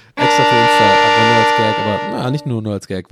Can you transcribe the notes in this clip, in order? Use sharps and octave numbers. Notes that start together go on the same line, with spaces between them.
D4 A#4